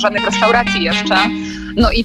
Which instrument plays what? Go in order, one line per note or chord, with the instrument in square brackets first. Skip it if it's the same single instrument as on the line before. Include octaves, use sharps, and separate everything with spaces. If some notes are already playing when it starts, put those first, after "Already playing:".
Already playing: [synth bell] A#3
[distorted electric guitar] A#4
[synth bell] G3 [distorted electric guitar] A#4
[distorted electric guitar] G#4
[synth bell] G3 [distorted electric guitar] G4
[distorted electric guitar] G#3
[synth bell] D#4
[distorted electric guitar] G#3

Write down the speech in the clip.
żadnych restauracji jeszcze. No i